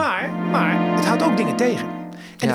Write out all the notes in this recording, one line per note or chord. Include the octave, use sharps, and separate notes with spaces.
F3 A3 B3 D4 D#4 F4